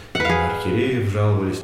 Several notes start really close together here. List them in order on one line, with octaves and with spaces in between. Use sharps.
F#5 B4 F5 G#4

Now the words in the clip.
или на архиереев жаловались.